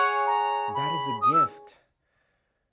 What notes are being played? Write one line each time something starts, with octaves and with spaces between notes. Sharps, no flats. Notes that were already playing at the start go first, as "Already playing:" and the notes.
Already playing: G#4 C#5 F#5
A#5
B5
D#6
E6